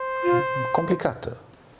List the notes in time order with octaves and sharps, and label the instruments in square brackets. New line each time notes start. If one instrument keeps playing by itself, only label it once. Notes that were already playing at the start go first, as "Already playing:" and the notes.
Already playing: [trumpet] C5
[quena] F4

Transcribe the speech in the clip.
complicată.